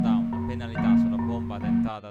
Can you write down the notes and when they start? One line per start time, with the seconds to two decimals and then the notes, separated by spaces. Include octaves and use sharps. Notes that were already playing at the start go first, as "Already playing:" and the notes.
Already playing: D#3 F#3 A#3
0.33 F#2
0.75 D#3 F#3 A#3
1.19 F#2
1.61 D#3 F#3 A#3